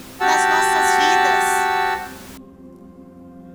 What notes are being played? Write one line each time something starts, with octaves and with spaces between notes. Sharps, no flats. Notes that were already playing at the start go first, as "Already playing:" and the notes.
F#4 G4 F#5 A5 E6